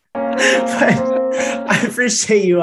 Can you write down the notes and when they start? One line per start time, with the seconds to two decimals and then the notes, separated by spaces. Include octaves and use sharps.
0.15 A#3 C#4
0.35 C4
0.55 A#3
0.76 A#3
0.97 C4
1.37 A#3 C#4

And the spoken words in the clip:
but I appreciate you.